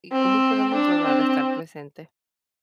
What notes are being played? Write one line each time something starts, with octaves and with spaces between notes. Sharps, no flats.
C4
D4
C4